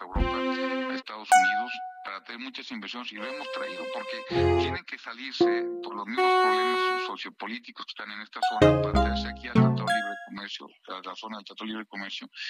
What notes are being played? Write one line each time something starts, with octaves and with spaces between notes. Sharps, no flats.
C4 E4 F4
F#5
C5
F2 C3 F4 G#4
F4
F#4
F#5
E2 C#3 D#4 G#4 C5 D#5
C2 G#3 F5
C3 F#3 A3
F5 G#6